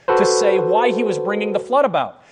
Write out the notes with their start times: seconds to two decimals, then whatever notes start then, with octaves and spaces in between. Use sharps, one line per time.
0.08 F#4 A4 B4 C5